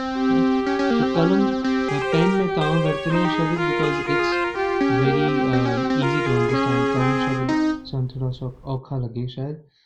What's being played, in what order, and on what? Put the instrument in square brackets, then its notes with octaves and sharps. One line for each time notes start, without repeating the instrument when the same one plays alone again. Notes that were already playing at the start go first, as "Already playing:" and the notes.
Already playing: [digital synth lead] C4
[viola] G4
[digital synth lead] C#4
C#4
A#3
C4
C#4
C4
[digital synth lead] C4 [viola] G4
[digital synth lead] G#4
C5
A#4
C5
C#5
[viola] D#4 [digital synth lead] C5
[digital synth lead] G4
G#4
[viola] F4 [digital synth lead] A#4
[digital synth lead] G#4
[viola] F4 [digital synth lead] A#4
[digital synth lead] G#4
C5
A#4
[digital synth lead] F4 [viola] G4
[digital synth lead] C#4
A#3
C4
C4
C#4
C4
C4
[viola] F4 [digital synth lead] A#4
[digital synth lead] G#4
[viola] C#4
C4
[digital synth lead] D#4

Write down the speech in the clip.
Yeah? So column, uh, pen में ਤਾਂ ਵਰਤ ਰਹੀ ਹਾਂ ਸ਼ਬਦ because it's very um, easy to understand. ਕਲਮ ਸ਼ਬਦ ਸਾਨੂੰ ਥੋੜਾ ਸਾ ਔਖਾ ਲੱਗੇ ਸ਼ਾਇਦ।